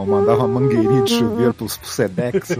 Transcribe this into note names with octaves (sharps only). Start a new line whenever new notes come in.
G4
G#4
G4
G#4
E4
G4
A#3
G#3
A#3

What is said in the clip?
Eu mandava mangueirinha de chuveiro pro, pro Sedex.